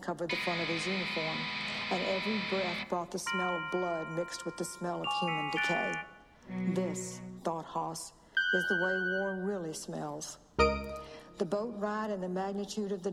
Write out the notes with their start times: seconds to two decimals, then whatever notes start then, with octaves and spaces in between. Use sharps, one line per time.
0.30 G#3 B3
3.26 A#5 C6 F6 A#6 D7 F#7
5.04 G#5 C#6 D6 F7
5.27 E6 B6 C#7 D#7
5.56 F#6 A6 D7 F7 G7
6.45 B2 F#3
8.37 F#6 G6
10.59 C#2 A#4 D#5 D#6 D7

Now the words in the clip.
covered the front of his uniform, and every breath brought the smell of blood mixed with the smell of human decay. This, thought Hoss, is the way war really smells. The boat ride and the magnitude of the